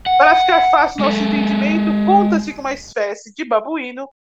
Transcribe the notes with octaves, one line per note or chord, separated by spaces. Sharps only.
F#5
G#3 A4